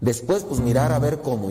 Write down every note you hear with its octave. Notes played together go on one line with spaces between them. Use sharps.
D2 B2 A#3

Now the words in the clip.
Después, pues mirar a ver cómo.